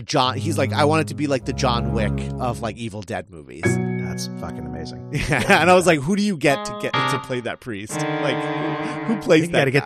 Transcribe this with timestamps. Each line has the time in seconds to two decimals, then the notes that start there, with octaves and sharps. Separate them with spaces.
0.24 G#2
1.43 C#2 C#3
3.63 B2 F#3 G#6 C#7
6.51 G#3
6.94 C3 D4 G#4 A#4
7.91 D3 D#3